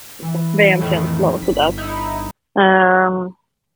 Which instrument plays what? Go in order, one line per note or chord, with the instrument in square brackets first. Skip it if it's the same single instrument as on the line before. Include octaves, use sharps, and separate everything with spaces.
[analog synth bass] E3
[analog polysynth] F2 A2 D#3
[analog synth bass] G1 [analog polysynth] B6
[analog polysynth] D#4 E4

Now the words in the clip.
liksom, VM-känsla och sådär. Ehm,